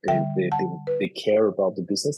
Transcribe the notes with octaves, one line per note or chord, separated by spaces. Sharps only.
D3 G3 E5 G5
F#5 A5
B4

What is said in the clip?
They, they, they, they, care about the business.